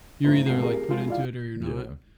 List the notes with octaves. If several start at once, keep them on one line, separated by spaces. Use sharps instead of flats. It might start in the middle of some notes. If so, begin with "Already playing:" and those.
A1 F3 D#4 C5
G#1 C#2 F3 A3 F#5 C7
G4 G#4 A#4
F3 G#3 F4 F#4
E4 D5 F5